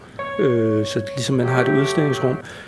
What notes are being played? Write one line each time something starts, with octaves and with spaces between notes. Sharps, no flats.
C#5
F#3 A3 G4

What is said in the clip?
Øh, så ligesom man har et udstillingsrum,